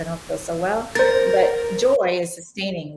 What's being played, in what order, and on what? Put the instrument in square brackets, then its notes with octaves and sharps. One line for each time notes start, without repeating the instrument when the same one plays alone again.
[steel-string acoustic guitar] A#4 [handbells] C5 A6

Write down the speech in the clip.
I don't feel so well. But joy is sustaining.